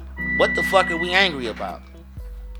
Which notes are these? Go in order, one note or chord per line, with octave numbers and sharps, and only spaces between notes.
D#3 F#3 B3 B5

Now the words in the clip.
what the fuck are we angry about?